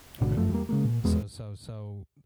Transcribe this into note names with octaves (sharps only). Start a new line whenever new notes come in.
G#1 B2 D3 D4
G1 F#2 F3 A3
E2 G3 A#3
C#3 G#3 A#3
A#2
D#1 E2 G#3 B3